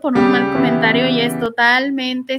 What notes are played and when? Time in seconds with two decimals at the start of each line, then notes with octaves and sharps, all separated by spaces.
0.15 C#3 G3 G4
0.54 E3 B3 E4
0.94 C#3